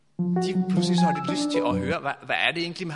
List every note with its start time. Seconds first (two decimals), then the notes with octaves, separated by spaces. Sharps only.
0.19 F3
0.36 F#4
0.55 F#3
0.77 F3
0.98 G#5
1.15 E6
1.29 D4
1.54 B4
1.71 F#2